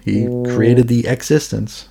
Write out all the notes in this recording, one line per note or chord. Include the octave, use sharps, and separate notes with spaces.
B2